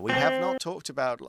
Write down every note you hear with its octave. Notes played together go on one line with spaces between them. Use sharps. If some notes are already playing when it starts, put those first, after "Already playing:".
C4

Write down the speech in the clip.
We have not talked about.